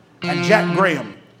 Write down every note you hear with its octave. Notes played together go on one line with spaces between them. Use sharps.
F3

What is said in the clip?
and Jack Graham,